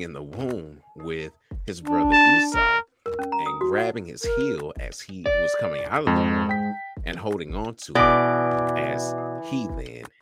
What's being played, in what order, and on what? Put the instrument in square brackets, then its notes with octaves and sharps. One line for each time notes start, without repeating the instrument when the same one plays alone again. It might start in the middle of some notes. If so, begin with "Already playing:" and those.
[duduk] D4
[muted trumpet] A5
A#4
[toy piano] A#4
C#4
A#5
D#6
F#4
F#5
[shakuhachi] A#4
[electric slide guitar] D5
[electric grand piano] F2 [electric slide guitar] G#2
[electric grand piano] G5 B6
[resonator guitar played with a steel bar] B2 D5 [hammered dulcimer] E3 D6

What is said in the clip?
in the womb with his brother Esau and grabbing his heel as he was coming out of the womb and holding on to it as he then